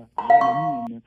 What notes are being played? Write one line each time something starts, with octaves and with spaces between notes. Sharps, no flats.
A#5
F5
C#6